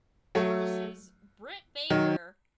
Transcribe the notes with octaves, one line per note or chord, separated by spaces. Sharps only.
F#3 A3
D#3 F#3